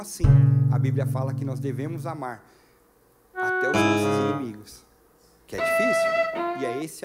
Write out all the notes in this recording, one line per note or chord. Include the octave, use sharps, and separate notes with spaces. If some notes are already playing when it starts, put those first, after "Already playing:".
A#2 C#3
F#4
G#2 E4
C#3
E5
F4